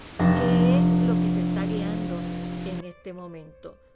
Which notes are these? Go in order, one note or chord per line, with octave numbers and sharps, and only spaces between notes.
F1 D4 A5 A#6 E7